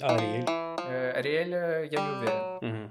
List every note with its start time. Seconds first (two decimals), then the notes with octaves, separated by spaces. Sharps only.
0.09 E3
0.18 F3
0.47 E3
0.78 F3
1.96 G3
2.27 F#3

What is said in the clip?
А Ариэль? Ариэль, я не уверен.